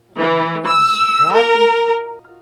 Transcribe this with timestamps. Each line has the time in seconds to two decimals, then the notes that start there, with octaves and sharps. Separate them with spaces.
0.18 E3
0.67 E6
1.34 A#4